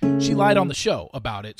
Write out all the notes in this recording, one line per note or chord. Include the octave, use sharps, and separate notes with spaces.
C#3 A3 C#4
C#3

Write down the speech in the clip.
she lied on the show about it.